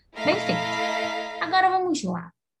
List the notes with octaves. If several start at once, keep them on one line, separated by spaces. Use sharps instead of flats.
A3 E4 D#5 F5 A#5 B6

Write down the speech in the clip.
bem feita. Agora, vamos lá.